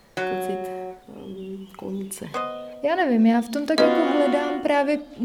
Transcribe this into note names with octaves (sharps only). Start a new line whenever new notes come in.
F#3
B3 C5 D#5
B3 C#4 F4 F#4 C5 D#5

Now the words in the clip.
pocit um, konce. Já nevím, já v tom tak jako hledám právě